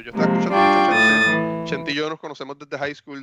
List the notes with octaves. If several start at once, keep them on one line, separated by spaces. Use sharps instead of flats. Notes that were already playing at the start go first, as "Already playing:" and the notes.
C3 F3 G#3 A#3
G3 D4 F4 D5 G5 C#6
A2 A3 D#6 A6
E3